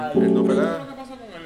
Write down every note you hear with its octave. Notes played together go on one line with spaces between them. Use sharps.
F#3 A3 C#4 G4